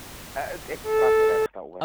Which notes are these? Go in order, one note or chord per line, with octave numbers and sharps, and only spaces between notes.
A4